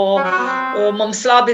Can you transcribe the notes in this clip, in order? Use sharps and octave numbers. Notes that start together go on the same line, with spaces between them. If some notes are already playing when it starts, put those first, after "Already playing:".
C#4
F#3
F#4
B3
C4